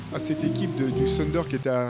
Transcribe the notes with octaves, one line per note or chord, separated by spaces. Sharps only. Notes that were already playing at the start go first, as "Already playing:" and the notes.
Already playing: G#2 E3 G3 B3
D#4
B2 G3 B3 E4
F4
F#4
D2 C#3 F3 A3 G4
C#3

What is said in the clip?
à cette équipe de, du Thunder qui était,